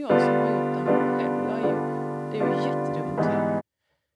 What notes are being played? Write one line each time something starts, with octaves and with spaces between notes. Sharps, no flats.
D3 G3 B3 D4 F4
D3 G3 B3 D4 F4
D3 G3 B3 D4 F4
D3 G3 B3 D4 F4
G#2 E3 G3 B3 D#4